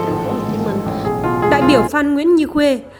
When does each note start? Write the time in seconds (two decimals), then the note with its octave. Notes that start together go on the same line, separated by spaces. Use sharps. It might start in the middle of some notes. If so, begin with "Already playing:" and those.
Already playing: G#2 F3 G#3 A4
0.11 A1
0.30 G#3
0.49 G#2
0.67 F3
0.86 A1
1.04 B1 G#4
1.24 B2 F4
1.42 G#3 G#4
1.61 B1 F4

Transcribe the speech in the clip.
thành phố Hồ Chí Minh. Đại biểu Phan Nguyễn Như Khuê,